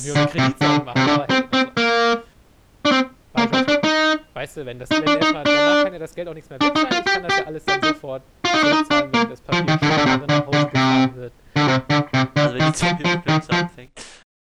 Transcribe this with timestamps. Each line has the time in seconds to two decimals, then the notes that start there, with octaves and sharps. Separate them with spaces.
0.15 D3
0.38 C3
0.61 D3
0.96 C3
1.07 D3
1.30 C4
1.53 C4
1.77 A#3
2.85 D4
2.92 C4
3.38 A#3
3.54 C4
3.68 D4
3.84 D#4
4.91 D#4
5.07 D4
5.22 D#4
5.46 D4
6.61 D4
6.76 D#4
6.92 F4
7.07 G4
7.30 G4
7.68 G4
7.83 D#4
8.45 F4
8.54 D#4
8.63 D4
8.73 D#4
8.91 D4
9.14 A#3
9.52 F3
9.68 D#3
9.82 D3
9.90 D#3
9.97 D3
10.06 C3
10.29 D3
10.53 D3
10.75 C3
11.56 D3
11.68 C3
11.90 D3
12.14 C3
12.36 D3
12.60 D#3
12.82 F3
13.05 F3
13.28 D#3
13.52 F3